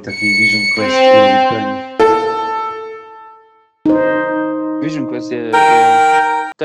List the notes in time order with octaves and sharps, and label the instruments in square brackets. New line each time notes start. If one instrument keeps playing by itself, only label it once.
[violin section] C#7
C4
[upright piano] A4
[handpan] D#4 C5
[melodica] A#4 G5